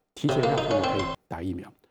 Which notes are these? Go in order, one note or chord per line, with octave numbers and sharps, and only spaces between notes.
C3
A#3
D#4
C#4
C4
C6